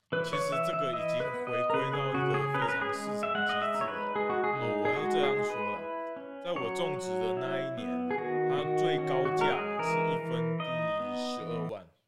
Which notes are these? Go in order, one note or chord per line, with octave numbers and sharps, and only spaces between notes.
E3 B4
C#5
E3 E5
E5
E4 D#5
B4
B3
D#5
A#4
C#3 B4
G#4
C#3 F#4
G#4
C#4 B4
A#4
B4
G#4
G#3
E5
G#3 F#5
D#5
E5
D#4
C#5
B4
G#3 G#4
F#4
G#4
D#4
G#4
G#3 F#4
G#4
G#3
B4
E4
C#4
F#3 C#5
F#3
E4
B3
G#4
D#3 F#4
D#3 F#4
C#4 F#4
F#4
G#3 A#4
G#4
E3 A#4
E3
D#4 D#5
B3
E3